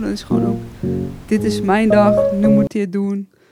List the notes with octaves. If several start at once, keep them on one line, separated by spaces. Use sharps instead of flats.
A#2 F#3 A#3
F#2 C#3 F#3 A#3
G#2 G#3
A#2 G#3 D#5
D#5
C#5
C#3 G#3 C#5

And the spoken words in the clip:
Dan is gewoon ook, dit is mijn dag, nu moet je het doen.